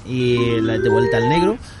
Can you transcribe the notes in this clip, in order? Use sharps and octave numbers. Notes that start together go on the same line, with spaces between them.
F#4
C4
E4
F#4
G4
A#5
A#4
A5
E4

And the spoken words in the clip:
y la de vuelta al negro